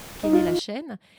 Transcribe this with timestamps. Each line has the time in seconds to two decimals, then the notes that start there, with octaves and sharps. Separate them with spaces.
0.23 D#4
0.33 F4